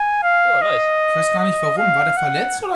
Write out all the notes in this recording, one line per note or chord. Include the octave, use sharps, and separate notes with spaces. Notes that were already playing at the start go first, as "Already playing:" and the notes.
Already playing: G#5
F5
D#5
D#5
F5
F#5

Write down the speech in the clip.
Ja, nice. Ich weiß gar nicht warum. War der verletzt oder?